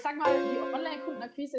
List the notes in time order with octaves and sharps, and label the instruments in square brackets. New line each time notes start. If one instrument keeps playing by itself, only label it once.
[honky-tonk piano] C#4 F4 C5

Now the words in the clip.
sage mal, die Online-Kundenakquise